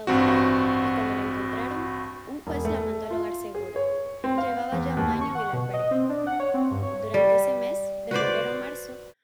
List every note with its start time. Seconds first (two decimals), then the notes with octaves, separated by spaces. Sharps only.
0.07 A1 G2 C4 F#4
2.47 E1
2.65 A3
3.11 F4
3.55 G#4
3.76 C#5
4.24 C4
4.38 F5
4.72 E2
4.97 D#2
5.21 C#6
5.35 F#5
5.53 B2
5.73 D#5
5.91 C4
6.09 D4
6.27 F#5
6.40 C#5
6.54 C4
6.71 G2
6.83 C#5
7.14 G3
8.11 F#4 B4 C5 D5